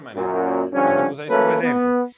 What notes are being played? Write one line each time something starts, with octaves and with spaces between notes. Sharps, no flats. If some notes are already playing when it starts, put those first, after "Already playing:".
F#2 A#2
G2 D3 F3 C#4
F#3 A3 A#3 C#4 A4 B4
B3